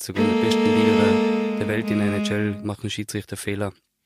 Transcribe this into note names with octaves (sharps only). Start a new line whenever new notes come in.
G#3 A#3 A4
G#3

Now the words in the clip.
Sogar in der besten Liga der, der Welt in der NHL machen Schiedsrichter Fehler.